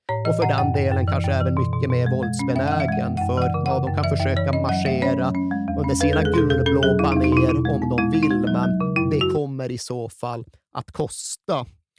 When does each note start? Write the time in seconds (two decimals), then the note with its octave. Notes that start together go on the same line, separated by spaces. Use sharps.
0.09 A2 C#5
0.25 E3 D#5
0.42 A2 F#5
0.58 F#2 F#5
0.74 F#2
0.91 F#2
1.07 E3
1.24 F#2
1.40 E3
1.57 B2
1.73 B2
1.90 B2
2.06 G#3
2.23 G#3
2.39 C#4
2.55 F#2 E5
2.68 F#5
2.72 E3
2.80 E5
2.88 G#3 F#5
3.05 F#2
3.17 F#2 F#5
3.38 E3 F#5
3.54 C#3
3.66 C#3 F#5
3.87 F#2
4.03 E3 E5
4.20 F#2 E5
4.36 E3 C#5
4.53 C#4 D#5
4.69 F#3 F#5
4.86 A3 E5
5.02 C#4 C#5
5.19 F#3
5.35 C#4
5.51 G#3
5.68 E2
5.84 C#4
6.01 E2 B4
6.13 A4
6.17 G#3
6.25 G#4
6.34 B2 A4
6.50 E2 A4
6.66 C#4 A4
6.83 F#3 G#4
6.99 E2 E4
7.12 D#4
7.16 E2
7.24 D#4
7.33 B2 E4
7.48 B2 E4
7.65 G#3
7.82 B3
7.98 G#3 E4
8.15 G#3
8.23 D#4
8.31 G#3
8.47 F#3
8.63 F#3
8.81 C#3
8.96 F#2 E4
9.21 F#4